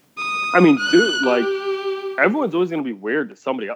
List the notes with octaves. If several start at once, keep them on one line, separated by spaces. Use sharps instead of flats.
D#6
F#6
G4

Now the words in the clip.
I mean, dude, like everyone's always going to be weird to somebody.